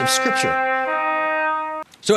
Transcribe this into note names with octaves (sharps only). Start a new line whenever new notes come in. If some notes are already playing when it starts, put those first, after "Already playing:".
Already playing: C4
D#4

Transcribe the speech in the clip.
of Scripture? So,